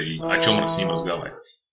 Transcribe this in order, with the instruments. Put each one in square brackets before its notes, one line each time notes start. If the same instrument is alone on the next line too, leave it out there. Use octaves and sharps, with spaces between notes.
[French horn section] E3